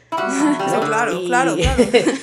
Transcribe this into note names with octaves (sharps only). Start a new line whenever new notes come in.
E4
G3 F#4
E2
G3
D3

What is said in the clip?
Sí, claro, claro, claro.